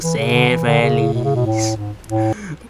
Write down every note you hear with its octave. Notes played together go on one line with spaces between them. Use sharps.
E3
C#3
D3
E3
D3
C#3
B2
C#3
B2
A2
G#2
A2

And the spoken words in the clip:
ser feliz.